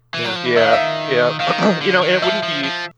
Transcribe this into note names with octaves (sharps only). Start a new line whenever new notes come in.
E3
F#3
F3
E3
D#3 E5
F5
E5
D#3 F5
D3
D#3
F3 E5
F3
F3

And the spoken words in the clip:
Yeah. Yeah, yeah. you know, and it wouldn't be,